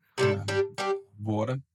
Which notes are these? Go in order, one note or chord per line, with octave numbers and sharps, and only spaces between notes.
C3 G3 D4 A4
G3 D4 G4
G3 D4 G4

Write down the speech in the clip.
ehm, worden.